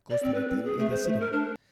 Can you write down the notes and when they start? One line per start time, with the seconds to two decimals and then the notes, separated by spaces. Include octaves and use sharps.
0.10 D5
0.23 C4
0.34 B4
0.48 C4
0.65 G#4
0.79 A3
0.91 C5
1.07 A3
1.20 A#4
1.33 D4